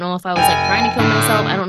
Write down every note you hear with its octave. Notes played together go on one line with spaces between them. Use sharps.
F1 G5 G#5 F7
A2 D3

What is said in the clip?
know if I was like trying to kill myself. I don't